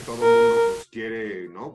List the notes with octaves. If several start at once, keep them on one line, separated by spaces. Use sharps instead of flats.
A#4